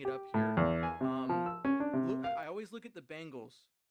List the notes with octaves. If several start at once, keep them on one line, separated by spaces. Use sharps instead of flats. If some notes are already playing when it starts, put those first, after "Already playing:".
G4
A2
E2
G#5
C3
F3
E6
C#4
D4
C3
F5